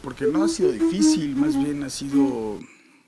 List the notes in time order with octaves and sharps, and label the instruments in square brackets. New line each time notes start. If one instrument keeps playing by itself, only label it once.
[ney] A4
D#4
E4
F#4
E4
D#4
C#4
D#4
C#4
C#4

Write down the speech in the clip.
Porque no ha sido difícil, más bien ha sido